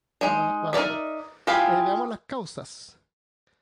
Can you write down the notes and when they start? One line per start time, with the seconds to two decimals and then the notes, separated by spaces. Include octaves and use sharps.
0.21 G#3 D#4
0.73 D#4 A#4 C#5 D5 E5
1.47 E4 F4 G4 G#4 F5